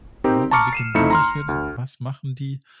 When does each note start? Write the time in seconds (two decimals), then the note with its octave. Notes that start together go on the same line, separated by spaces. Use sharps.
0.24 C4 D#4 G4 A#4
0.51 A5 A#5 C#6 D6 F6 C#7
0.73 C7 D#7 E7
0.95 F2 A3 D#4 E4 C#7
1.10 A#5 C6 F6
1.48 D2